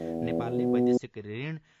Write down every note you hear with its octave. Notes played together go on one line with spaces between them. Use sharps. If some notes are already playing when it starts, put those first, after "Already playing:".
Already playing: E2
B2